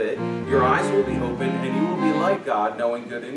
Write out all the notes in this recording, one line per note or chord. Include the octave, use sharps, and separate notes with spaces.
A#2 F3 A#3 F4
F2 D#3 A#3 D#4 G4
D3 G3 D4 G#4 C5
D2 C3 F3 C4
C3 F3 G#3 C4 F4
F3 G#3 D#4
D3 G#3 C4 G4 C5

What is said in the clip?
it, your eyes will be opened, and you will be like God, knowing good and